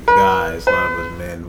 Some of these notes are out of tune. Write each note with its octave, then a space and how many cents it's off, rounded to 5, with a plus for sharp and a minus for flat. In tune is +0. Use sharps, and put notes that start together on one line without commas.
B4 -45
B4 +40